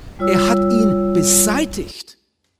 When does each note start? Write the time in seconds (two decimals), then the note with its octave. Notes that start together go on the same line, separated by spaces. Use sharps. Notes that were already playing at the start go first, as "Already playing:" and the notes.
0.19 G3 F4 C#5 E6